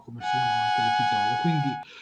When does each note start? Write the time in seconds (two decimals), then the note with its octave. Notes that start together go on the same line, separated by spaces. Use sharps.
0.23 F#5 G#5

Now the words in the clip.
come si chiamava anche l'episodio. Quindi